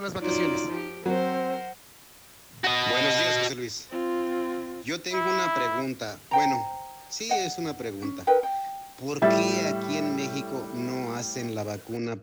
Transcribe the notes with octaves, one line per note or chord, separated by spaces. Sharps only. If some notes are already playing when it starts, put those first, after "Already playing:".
F#2 F#3 D#4 F4 D5
F3 G4
F#3 C4 A#4 C5 F#5
F#4 D#5
C4 F4
E4
C5 G5 A#5
D#5 F#5
C#4
D#4 A#4 B4 G5
G5
A2 G3 E5 A6